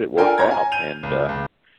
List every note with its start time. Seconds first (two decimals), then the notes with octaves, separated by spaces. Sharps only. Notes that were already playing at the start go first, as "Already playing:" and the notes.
0.17 D4 F4 A4 A#4 G5 G#5
0.38 C#5 A#5 G#6
0.51 G#5
0.72 G6 D#7 F7
1.03 C#2
1.29 C#2